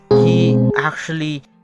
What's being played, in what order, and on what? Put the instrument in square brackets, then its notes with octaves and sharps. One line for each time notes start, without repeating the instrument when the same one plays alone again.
[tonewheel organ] B2 G#3 C4 [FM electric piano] G#4